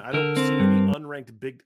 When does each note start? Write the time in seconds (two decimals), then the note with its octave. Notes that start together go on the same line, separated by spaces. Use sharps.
0.13 D3 A#4
0.37 C4
0.60 G2